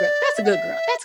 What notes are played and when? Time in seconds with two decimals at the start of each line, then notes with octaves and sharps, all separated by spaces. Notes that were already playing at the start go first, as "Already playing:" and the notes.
Already playing: D5
0.36 E5
0.44 F#5
0.51 E5